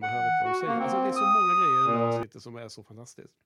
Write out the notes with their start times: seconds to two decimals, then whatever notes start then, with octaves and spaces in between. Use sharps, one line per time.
0.02 F#5
0.44 F#4
0.67 A#3
0.79 C4
1.16 D#6
1.86 A#2